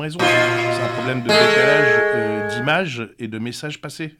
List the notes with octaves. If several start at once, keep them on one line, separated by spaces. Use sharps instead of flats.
A#2 F4
G#3 A3